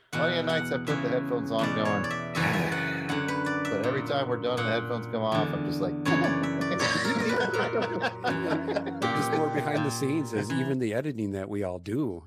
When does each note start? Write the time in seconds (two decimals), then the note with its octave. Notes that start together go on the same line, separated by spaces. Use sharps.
0.13 E2 B2 F#5
0.49 F#5
0.87 E2 C#3 E3 E5
1.59 E2 B2 D5
1.85 C#5
2.04 D5
2.11 E5
2.35 F#2 C#3 E3 E5
2.53 E5
2.72 F#5
3.09 F#2 D3 F#5
3.28 B4
3.46 D5
3.65 E5
3.83 A#2
4.57 A#2 F#5
5.32 E2 D3
6.05 F#2 C#3 E3 C#5
6.24 D5
6.43 E5
6.61 D5
6.79 A#2 C#5
7.04 A#4
7.29 B4
7.53 A#2 A#4
8.27 F#2 E3
9.02 A#2 G4
9.77 A#2
10.50 E3